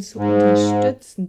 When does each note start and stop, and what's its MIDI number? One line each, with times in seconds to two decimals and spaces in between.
0.16 0.87 44